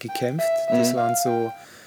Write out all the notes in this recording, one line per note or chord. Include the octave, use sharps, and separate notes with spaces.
G5
E5
E5
F5
G5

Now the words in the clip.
gekämpft. Das Mhm. waren so,